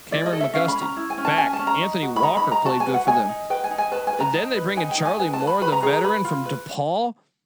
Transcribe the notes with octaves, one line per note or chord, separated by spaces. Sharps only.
E4 D5
D#5
A4
E5
C#4 F5
B5
C#4
A#5
E4
G#5
C#4
A5
C#4 G#5
A5
C#4
A#5
D#4
F#4
B5
D#4 A#5
B5
D#4
A#5
F#4 A5
G#5
B4
F#5
D#4 G#5
D#4
B4 G5
G#5
D#4
G#5
B4 A5
G#5
B4
A#5
D#4 A5
B4
D#4 G#5
G5
D#4
G#5
B4 G#5
A5
B4
B5
B4 B5
A#5
G#4 A#5
A#5
B4 B5
F4
B4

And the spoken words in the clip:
Cameron McGusty back. Anthony Walker played good for them. Then they bring in Charlie Moore, the veteran from DePaul.